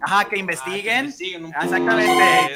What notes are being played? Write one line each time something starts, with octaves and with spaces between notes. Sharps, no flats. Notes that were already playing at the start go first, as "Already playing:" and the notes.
F2
F#5 C6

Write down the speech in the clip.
Ajá, que investiguen. Exactamente.